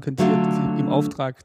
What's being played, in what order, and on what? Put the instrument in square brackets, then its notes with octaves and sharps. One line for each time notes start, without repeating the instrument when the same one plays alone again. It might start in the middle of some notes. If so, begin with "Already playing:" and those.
[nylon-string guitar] D3 F#3 A3 D4 F4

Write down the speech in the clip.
könnt, hier im Auftrag